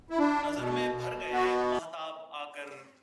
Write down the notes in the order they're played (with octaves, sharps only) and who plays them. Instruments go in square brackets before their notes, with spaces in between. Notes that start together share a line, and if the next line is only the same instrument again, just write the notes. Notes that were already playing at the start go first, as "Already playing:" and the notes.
[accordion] E4
D4
B2
B2
B3 F#4